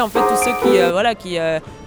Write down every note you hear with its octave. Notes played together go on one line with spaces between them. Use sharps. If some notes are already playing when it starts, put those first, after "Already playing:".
G#4 C5 F#5 A#5 D6 D#6
D7
B3 G4 A4 B4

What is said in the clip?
en fait tous ceux qui, euh, voilà, qui, euh,